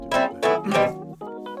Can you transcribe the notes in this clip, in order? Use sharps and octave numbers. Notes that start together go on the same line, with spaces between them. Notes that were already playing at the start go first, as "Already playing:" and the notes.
G3 C4 E4
A2 E3 B3 E4
B2 G3 C4 G4